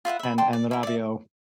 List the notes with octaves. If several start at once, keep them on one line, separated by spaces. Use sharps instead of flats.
F4 B4 E5 F#5
E5 B5
D5 G5 A5 C6
D5
E4 A#4
D5 E5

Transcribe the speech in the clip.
and and Rabiot